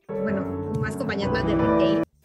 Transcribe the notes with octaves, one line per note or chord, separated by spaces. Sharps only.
G3 A4 C#5
F#2
D3
A3
F#2
F#2
B1 G4 B4
E3
A2 B4 D5
E3